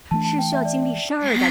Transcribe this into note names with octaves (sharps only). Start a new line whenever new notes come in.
E3 A3 D4 A5
A5
G5
E5
D5
D5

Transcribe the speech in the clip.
是需要经历事儿的。